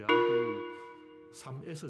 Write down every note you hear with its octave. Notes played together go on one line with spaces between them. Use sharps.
D#4 F4 A#4